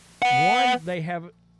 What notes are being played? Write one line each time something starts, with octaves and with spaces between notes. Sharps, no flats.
B3 F#5